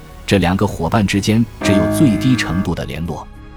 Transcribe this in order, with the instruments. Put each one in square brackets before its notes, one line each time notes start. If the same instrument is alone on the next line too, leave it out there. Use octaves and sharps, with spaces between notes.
[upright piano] G#1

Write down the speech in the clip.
这两个伙伴之间只有最低程度的联络。